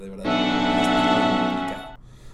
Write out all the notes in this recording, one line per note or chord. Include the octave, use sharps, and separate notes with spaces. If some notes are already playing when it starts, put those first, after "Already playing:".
B1 C#4 D4 A4 E5 F#5 A5